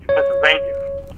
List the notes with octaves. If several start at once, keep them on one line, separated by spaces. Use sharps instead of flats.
C#5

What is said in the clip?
Pennsylvania.